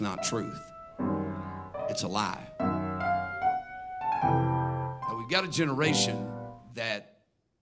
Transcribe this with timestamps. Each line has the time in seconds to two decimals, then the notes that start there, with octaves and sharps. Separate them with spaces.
0.18 E5
0.99 F#2 D#3 G3 C4
1.74 D5
1.79 D#5
2.60 F#2 D#3 F#3 E5
3.00 F5
3.42 F#5
4.01 A5
4.12 G#5
4.21 F2 C3 E3 G5
5.02 C6
5.84 A#2 G3 B3 D4